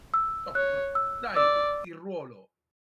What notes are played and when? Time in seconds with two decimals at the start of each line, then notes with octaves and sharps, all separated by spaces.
0.14 E6
0.55 C#5 F#6
0.95 E6
1.36 D5 E6